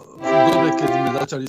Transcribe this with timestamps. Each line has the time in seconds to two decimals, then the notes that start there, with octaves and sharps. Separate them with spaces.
0.24 C4 E4 G4
0.77 F4 G4